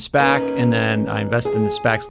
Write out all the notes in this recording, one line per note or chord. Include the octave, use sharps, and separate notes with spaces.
A#3 C#4 D#4 B4
G#4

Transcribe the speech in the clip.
SPAC and then I invest in the SPAC's